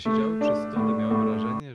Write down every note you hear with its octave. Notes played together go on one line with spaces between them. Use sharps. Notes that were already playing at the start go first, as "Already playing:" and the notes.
A3
D4
A2
A2